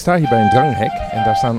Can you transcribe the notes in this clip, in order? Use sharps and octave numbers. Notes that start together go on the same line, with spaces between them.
G5
G5
F5
D#5
F5
G5